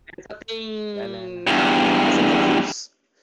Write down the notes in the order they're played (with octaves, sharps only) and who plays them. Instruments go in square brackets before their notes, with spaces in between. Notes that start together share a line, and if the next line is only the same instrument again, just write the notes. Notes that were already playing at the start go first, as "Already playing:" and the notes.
[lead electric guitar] E2 G2